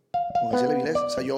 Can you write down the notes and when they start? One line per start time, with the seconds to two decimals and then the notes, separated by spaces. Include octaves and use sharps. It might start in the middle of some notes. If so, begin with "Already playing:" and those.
0.14 F5
0.35 F5
0.53 B3
0.95 D5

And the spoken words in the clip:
Con Jaciel Avilés. O sea, yo